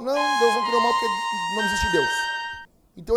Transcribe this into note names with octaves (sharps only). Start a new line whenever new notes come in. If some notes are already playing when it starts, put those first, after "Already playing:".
G#5 C6
A#5
G6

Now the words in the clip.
Não, Deus não criou o mal porque não existe Deus. Então